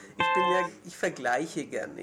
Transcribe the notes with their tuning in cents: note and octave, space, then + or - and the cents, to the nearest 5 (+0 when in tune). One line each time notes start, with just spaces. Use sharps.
C5 +0 A5 +0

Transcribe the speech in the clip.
Ich bin ja, ich vergleiche gerne.